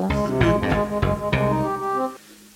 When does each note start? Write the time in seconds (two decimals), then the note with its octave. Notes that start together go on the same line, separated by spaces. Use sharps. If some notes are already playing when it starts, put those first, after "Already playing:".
0.09 C#2 C#3 G#3
0.25 C3
0.40 A#1 A#2 G#3
0.56 F2
0.62 G2
0.71 G#1 G#2 G#3
0.87 G#3
1.02 F#1 F#2 G#3
1.17 G#3
1.32 C2 C3 G#3
1.48 D#4
1.63 G4
1.79 G4
1.94 C4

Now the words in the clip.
hein.